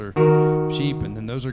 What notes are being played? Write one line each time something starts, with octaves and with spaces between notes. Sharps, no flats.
D#3 F#4 A#4